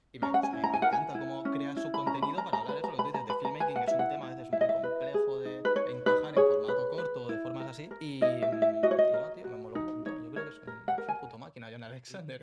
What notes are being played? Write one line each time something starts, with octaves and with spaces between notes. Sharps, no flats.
C#4 A#5
F#5
G#5
E4
A#5
G#5
A#4 F#5
G#5
E4
C#4
E4
B5
C#4 A#5
B5
A#4 A#5
A#5
B4 B5
A#5
B4 B5
A#5
B4 B5
A#5
B4 G#5
F#5
E4 E5
F#5
E4
E4 E5
D#5
E5
B4
G#4
D#4
B4
B4 C#5
D#4 B4
G#4 C#5
B4
B4
E4
A#4
A#4
E4 D#5
E5
E4
E5
F#4 D#5
C#5
D#5
A#4
F#4
D#4
D#4 C#5
A#4 C#5
A#4
F#5
A#4
G#5